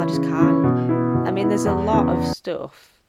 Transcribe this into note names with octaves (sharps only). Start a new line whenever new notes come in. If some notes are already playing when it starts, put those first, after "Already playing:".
Already playing: C#3 E3 C#4 E4
C#3
E3 C#4 E4
B2
B3 E4
B2
B3 E4
E2
C#3 E3 B3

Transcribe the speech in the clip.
I just can't. I mean, there's a lot of stuff